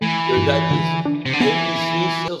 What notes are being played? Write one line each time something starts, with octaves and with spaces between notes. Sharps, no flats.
E3 A3
G2
D3
D4
C3
D3
E3 B3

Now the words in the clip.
eu já disse, reinicie seu